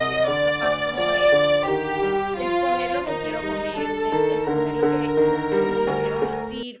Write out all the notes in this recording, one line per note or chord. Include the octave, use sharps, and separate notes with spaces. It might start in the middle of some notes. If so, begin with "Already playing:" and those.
Already playing: C2 D#5
D3 D5
D2
F3 D5
D3
D#3 G4
G3
F3 F4
F3
D#3 D#4
G3
D4 A4
D#3
D3 A#4
D3
D#3
G3
D2
A3